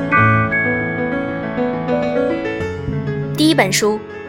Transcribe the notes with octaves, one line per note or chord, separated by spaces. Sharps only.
D6 F#6 G6 B6 C#7 D#7
G#6 C#7
B4 D5
D3 G#3 C4